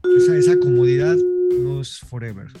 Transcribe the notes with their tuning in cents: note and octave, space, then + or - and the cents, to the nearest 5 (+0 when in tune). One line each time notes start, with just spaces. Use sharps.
F#4 -45